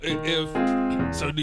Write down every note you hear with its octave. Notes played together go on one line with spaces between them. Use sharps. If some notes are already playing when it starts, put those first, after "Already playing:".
D#3
G#3 C4 F4 G#4
E2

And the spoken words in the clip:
If so, do